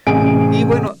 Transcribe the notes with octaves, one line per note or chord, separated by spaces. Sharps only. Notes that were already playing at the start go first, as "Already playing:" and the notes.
A1 C3 G#4 D7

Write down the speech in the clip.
Y bueno,